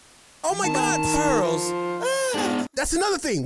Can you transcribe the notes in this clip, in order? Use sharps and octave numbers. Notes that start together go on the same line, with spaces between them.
D#3 A5
F3
G#2 B3 D4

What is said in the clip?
Oh my, God, pearls. That's another thing.